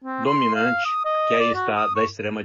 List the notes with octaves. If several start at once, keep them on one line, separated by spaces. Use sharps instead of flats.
C4
C6
F5
D#6
D#5
D5
F#4
D#6
C#6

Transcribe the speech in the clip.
dominante que aí está da extrema